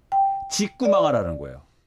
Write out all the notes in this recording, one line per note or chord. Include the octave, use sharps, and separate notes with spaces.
G5
D5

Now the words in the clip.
직구 망하라는 거예요.